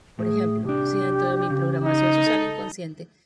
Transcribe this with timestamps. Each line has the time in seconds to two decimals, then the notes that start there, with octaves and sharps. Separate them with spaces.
0.19 A2 G#4
0.64 C2 D4 G4
1.50 C#3
1.84 D#4
2.26 A4